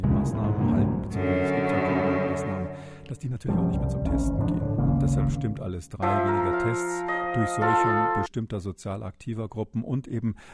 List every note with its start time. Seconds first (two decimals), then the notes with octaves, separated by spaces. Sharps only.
0.03 D2 A#2 C#3 G#3
0.17 C2
0.33 F2 A2
0.44 G#2
0.59 A#2 D3 F#3 A#3
0.71 C2 G#2 F#3
1.13 F#2 D3
3.48 F#2 F3 G3
3.74 C2 G3
4.05 G#1 C#4
4.38 G#2 D3 F3 D4
4.57 A2 D3
4.78 G#1 D2 C#3 A#3
6.02 F3 E5
6.28 A#4
6.53 F5
7.08 D#5
7.61 F4 A4 F5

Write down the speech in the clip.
die Maßnahmen halten, beziehungsweise es gibt ja kaum noch Maßnahmen, dass die natürlich auch nicht mehr zum Testen gehen. Und deshalb mhm. stimmt alles drei, weniger Tests, Durchseuchung bestimmter sozial aktiver Risikogruppen und eben